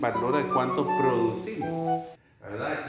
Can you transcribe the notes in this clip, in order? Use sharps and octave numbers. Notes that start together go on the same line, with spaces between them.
F#3 B5
B5
D6
C#6
A5
E3 G5
F#5